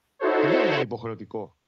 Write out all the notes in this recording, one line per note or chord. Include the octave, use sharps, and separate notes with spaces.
D#4 E4 F#4 A4 C5 C#5